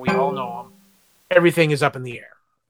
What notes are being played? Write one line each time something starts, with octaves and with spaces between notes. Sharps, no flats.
F3 G3 G4 C5 G#5 D7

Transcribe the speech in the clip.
We all know them. Everything is up in the air.